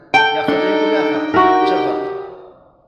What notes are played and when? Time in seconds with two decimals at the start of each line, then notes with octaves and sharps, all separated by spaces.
0.14 A4 G5
0.48 D4 D#4 A4
1.34 E4 F#4 A#4
1.61 G4